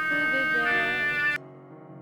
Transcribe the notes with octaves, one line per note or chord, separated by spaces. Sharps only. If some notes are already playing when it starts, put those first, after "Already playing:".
Already playing: D#4
D4